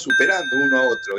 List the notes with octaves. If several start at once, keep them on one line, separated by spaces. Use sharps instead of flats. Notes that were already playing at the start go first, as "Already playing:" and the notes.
G6